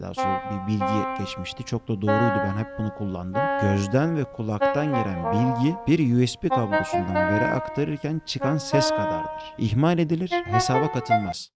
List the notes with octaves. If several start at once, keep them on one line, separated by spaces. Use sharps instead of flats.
C4
C4
C#4
C#4
C#4
C4
A#3
C4
D#4
F4
D#4
C#4
D#4
F4
F#4
A4
F5